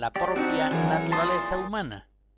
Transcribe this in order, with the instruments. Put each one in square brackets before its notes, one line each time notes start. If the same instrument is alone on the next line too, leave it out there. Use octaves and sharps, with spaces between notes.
[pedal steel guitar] G4 D5
[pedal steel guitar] C4 D4 [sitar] D#4 F#4
[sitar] E3 A#4 [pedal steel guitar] F#3 G#4
[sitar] A#2 [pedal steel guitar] A5 C6 D#6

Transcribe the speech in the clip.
la propia naturaleza humana